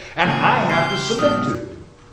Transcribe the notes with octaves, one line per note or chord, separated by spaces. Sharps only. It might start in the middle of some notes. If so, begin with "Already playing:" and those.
A2 C#3 E3 A3 A#3 G#4 C#5
G4 C6 F6 G6 C7
G#2 B2 F#3 D#6 F6